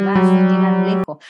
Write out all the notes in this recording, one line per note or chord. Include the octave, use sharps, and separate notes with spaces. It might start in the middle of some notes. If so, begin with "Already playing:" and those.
Already playing: G3
F#3